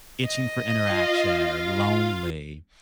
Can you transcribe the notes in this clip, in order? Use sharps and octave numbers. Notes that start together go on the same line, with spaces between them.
D#5
F4 F5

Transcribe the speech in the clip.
itching for interaction or lonely,